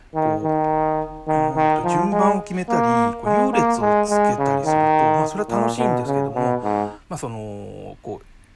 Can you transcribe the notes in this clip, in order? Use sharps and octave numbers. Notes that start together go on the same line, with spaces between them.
D#3
D#3
D#3
D#3
F3
G#3
A#3
G#3
A#3
G#3
G#3
C#3
D#3
A#2
B2
C#3
B2
G#2